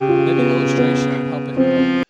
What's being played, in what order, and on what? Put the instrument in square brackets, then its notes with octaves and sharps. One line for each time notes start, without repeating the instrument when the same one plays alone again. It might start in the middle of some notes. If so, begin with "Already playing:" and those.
Already playing: [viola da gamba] C#3 [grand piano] G4
[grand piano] F4
B3
B3
[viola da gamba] F3 [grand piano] C4
[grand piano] C4